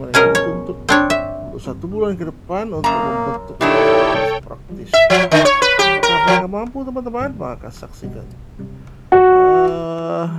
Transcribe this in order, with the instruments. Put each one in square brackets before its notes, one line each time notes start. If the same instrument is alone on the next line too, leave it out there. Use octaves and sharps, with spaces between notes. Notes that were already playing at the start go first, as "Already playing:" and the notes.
[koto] B2 C#4 G#4 A#4
C#5
C4 D4 C#5
E5
[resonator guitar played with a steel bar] F#2 A#5 [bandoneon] A#3
[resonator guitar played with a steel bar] A#2 D#3 D4 [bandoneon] E4 G4 [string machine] A4 C#5 G5
[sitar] E5
F3
D3
C#5
B4
G4
A#4
F3
[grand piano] F#4